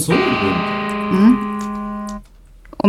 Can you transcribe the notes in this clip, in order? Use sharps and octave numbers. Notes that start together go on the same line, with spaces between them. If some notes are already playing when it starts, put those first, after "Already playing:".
G#3 G4